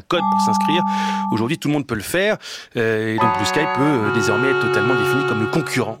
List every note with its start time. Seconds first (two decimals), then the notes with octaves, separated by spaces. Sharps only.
0.16 G3 G#5 A5 D6
3.18 F#3 C#5 A5 B5 D#6
4.03 C#3 F#4 F6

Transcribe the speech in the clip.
code pour s'inscrire. Aujourd'hui, tout le monde peut le faire. Euh, et donc, Blue Sky peut euh, désormais être totalement défini comme le concurrent